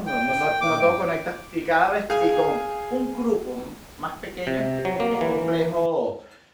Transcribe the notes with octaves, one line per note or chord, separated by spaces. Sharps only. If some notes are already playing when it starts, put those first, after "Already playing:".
G5
D6
G#4 F5 G#5
C3
F#3
A#3
E3